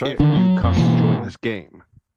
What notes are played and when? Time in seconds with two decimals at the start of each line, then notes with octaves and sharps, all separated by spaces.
0.19 D3 D#3 D4
0.36 F#3
0.63 F2
0.76 B2 E3 A#3